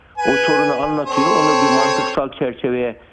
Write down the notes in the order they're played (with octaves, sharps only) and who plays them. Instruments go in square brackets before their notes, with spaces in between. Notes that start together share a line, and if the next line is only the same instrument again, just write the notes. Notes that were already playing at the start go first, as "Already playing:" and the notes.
[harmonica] B4 G#5
C4 A4 C#5